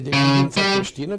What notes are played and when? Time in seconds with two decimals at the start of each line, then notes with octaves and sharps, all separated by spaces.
0.13 C#3
0.57 G3